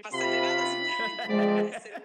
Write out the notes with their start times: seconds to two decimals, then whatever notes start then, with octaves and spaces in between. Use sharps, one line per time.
0.14 C3 F4 B5
1.29 F3 G#3 C4 D5